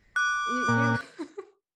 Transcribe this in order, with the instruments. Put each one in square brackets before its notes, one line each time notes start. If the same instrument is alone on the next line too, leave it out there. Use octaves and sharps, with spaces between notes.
[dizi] D6 [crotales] F#6
[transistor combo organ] A#2